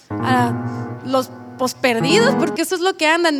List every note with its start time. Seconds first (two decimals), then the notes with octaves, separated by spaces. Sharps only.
0.10 G#2
0.19 A#2
0.29 B2
0.39 A#2
0.48 B2
2.00 E3
2.09 G#3
2.19 A#3
2.28 B3
2.38 G#3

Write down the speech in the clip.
a los posperdidos, porque eso es lo que andan.